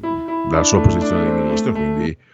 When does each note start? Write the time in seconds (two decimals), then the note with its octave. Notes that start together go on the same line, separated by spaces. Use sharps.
0.03 E4
0.28 E4
0.53 D4
0.77 A3
1.01 D4
1.15 A3
1.26 C4
1.50 A3
1.75 A3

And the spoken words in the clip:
dalla sua posizione di ministro, quindi